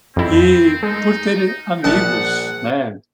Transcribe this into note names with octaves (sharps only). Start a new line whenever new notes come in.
F2 C4 E4
G#3 D#4
A#1 F#5 A5